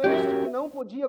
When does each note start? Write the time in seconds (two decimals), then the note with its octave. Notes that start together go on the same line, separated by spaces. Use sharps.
0.04 G4
0.06 C#4
0.09 A#4
0.12 F#4
0.14 E5